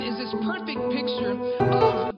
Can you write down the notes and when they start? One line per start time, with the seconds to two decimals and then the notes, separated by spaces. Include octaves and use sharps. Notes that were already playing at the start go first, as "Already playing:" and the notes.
Already playing: A3 G4
0.33 A3
0.76 B3
1.18 B3
1.60 B2 G4
1.81 A4